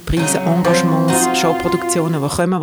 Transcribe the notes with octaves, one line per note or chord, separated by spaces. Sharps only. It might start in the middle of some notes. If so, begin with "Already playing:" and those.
C#3 F#3 D#4
F3 C4
D#4 F4 F#4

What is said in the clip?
Preise, Engagements, Showproduktionen, die kommen,